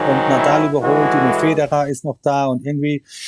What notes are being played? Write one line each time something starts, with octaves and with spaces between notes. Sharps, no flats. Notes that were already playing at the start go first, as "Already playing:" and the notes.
Already playing: G#2 D#3 F#3
E4
A2 E3 G#3 F#4